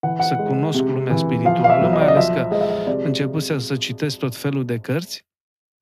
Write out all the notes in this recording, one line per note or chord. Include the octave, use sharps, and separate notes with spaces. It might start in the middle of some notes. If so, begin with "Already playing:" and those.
E3 F#5
F#5
G#3
C3
E3
F3 F5
F5
E5
B1
D#5
D5
D#5
F3 E5
G#3 D#5
E5
D#5
C3 D5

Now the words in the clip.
să cunosc lumea spirituală, mai ales că începusem să citesc tot felul de cărți